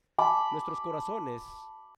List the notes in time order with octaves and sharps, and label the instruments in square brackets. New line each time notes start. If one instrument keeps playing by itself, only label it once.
[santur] A5 B5 D6